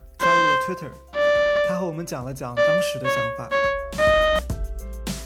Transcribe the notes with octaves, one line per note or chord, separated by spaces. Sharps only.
C5
D5
D5
C#5
C#5
D#5